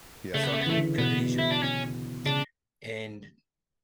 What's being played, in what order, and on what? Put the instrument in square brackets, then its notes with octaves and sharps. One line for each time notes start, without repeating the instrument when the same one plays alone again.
[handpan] C#3 [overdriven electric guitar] A3
[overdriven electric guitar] B3
A3
B3
[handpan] E3 [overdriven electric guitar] A3
[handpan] D3
[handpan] B2 [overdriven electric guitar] B3
[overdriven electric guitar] E4
D4
C#4
[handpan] C#3 [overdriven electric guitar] D4